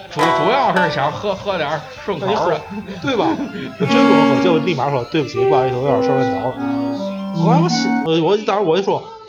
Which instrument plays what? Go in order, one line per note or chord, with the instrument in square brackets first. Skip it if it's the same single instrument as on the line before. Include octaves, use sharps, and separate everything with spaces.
[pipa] B2 E4 F#4
D4
[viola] A#3 C#4
[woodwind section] G4
C4 B4
A#2 B3 C#4
G3
[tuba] E3
[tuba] A#3 [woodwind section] C#4 D#4 F#5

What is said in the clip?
主主要是想喝喝点顺口的。，对吧？我绝对不能喝，就立马说对不起，不好意思，我有点受不了了。后来我想，呃，我当时我就说，